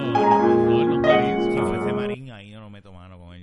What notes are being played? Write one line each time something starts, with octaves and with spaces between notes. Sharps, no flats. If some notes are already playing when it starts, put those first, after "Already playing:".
Already playing: A#2 C#4
G#3 G#5
A#5
G#5
A#2
A#2
C#4
D#5
G#3 F#5
A#2
F#2
G#3